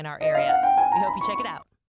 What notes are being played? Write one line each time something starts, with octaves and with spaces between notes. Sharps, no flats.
D#5
F5
F#5
G5
G#5
A#5
B5
C#6
C#6